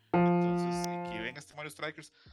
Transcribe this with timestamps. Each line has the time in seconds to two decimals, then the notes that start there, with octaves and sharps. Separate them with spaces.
0.14 F3